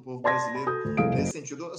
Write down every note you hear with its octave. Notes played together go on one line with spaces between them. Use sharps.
D5 A5 C6 G#6 A#6
B5
F#4 A4 D#6 G6
D2
F1 C2 G#4 F5 D#6 D7
F#1 F#2